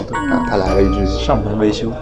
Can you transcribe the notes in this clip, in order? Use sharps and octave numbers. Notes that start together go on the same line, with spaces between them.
A#5 B5 C#6 F#6 G#6
A#1 D4 D5 F#5 D#6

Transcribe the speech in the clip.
对啊，他来了一句上门维修。